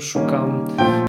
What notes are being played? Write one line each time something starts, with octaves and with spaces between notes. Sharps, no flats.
D#3 G3 A#3 C#4
A#2 F3 A3 G5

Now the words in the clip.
szukam